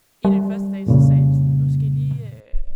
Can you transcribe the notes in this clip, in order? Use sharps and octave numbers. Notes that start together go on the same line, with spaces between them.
G3
F2 A#2 C#3